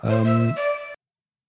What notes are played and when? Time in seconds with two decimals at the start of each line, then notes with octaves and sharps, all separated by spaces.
0.09 C5
0.25 E5
0.56 D5